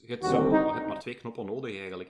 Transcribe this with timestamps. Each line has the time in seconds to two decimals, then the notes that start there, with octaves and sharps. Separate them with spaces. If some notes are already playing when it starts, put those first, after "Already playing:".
0.22 D#2 D3 G3 C4 F#4
0.52 D#4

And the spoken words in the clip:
je, hebt zo, je hebt maar twee knoppen nodig eigenlijk.